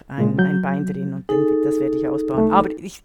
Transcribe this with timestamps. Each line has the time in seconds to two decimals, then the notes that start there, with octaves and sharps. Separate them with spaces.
0.18 A#2 C#3 G#3
0.38 F#3 G6
1.29 D#4 G#4 A4
2.35 C2 A3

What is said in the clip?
ein, ein Bein drin und den, das werde ich ausbauen. Aber ich,